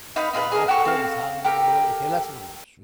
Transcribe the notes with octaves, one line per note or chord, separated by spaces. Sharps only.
D#4 B4 F5 G6
D#4 F4 A4 B4
G#4 A#4
F#4 G4 A4 C#6
C4 F5
G4 A4 A#4 G5